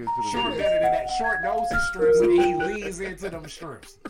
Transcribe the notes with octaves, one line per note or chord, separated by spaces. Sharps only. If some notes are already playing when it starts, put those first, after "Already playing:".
A#5
F7
D#5
F#5
F#5
G#6
F5
F6
A#4
F4
G5
F#6